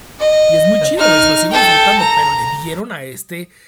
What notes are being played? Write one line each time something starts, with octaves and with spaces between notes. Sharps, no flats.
D#5
D#4 F6
A4 G5
A#5